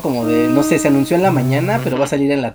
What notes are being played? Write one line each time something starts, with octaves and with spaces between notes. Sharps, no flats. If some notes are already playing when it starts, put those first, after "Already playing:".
D#4
C3